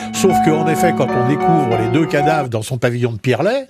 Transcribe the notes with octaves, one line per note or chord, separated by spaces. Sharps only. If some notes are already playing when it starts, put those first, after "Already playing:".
Already playing: A2 F#5
A2
F#5
F#3
A2 F#5
F#3 D5
F#3 F#5
F3 F5
F3
F#5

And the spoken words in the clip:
Sauf que, en effet, quand on découvre les deux cadavres dans son pavillon de Pierrelet,